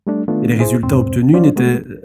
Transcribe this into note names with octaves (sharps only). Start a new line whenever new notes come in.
G3 A3 D4
D#3 A3 B3 D4 F4
E4 G#4 C5
E2 G#2 B2 C4 C5
F#3 C#4 F4 C5 D5
G#3 A3 B3 F#4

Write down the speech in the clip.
Et les résultats obtenus euh,